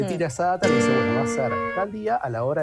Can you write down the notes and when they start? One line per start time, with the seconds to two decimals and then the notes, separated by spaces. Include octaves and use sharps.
0.63 A#3 D4
1.50 C#5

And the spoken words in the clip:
le tira esa data, le dice, bueno, va a ser tal día a la hora